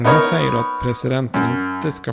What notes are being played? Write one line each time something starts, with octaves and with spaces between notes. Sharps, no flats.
B3 D#4 A#4 C#5
F#2